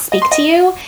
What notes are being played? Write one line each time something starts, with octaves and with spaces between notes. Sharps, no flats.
D#5
C6
D#5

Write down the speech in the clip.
speak to you.